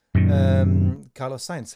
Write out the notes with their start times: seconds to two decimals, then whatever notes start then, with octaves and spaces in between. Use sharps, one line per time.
0.15 F#2 A#2 D#3